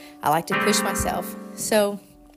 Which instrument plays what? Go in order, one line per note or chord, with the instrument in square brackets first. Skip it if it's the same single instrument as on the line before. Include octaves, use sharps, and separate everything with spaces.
[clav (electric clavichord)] G3 A3 C4 G4 G#4